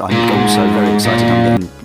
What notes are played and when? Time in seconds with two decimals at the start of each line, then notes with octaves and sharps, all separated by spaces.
0.12 A#2
0.30 G#2
1.05 A#2